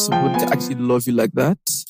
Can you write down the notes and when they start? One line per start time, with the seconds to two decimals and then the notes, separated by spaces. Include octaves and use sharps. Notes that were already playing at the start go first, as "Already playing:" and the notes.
Already playing: G#3
0.12 F3 G5
0.34 B3 G#5